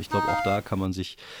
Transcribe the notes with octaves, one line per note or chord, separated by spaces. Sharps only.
D#4
F5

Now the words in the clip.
Ich glaube, auch da kann man sich